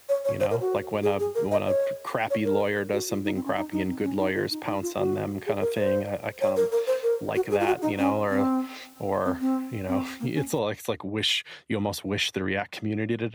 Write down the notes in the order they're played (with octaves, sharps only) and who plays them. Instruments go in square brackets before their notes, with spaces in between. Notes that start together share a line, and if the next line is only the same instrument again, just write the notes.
[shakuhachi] C#5
C#5
C5
A#4
F#4
G#4
G#4
A#4
D#5
C#5
C#5
A#4
F#4
F4
D#4
C4
C#4
D#4
D#4
C4
C#4
D#4
F4
D#4
D#4
F4
F#4
G#4
A#4
C5
C#5
A#4
A#4
C5
A#4
F#4
G#4
F4
F#4
D#4
C#4
C4
C4
C4
C4
A#3
C#4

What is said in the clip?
you know? Like when a when a crappy lawyer does something crappy and good lawyers pounce on them kind of thing i, I kind of like that you know? Or or you know it's like it's like wish you almost wish the react community did